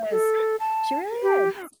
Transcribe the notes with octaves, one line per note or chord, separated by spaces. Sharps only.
A4
A5
G4